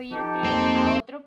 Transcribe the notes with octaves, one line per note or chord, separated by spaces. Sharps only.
F3 D#4 G4 A4
F2 A#3 C4